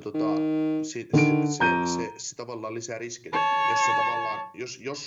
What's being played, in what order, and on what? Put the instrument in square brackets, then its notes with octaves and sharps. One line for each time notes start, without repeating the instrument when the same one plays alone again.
[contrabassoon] D#3
[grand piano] D3 D7 [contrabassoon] D#3
[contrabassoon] F2 [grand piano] A#5 G6 D#7
[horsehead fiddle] C#5 A5